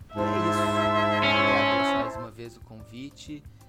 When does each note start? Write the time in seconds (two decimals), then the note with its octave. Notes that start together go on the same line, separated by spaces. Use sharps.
0.15 G#2 E4 C5 E5 A5
1.23 C#4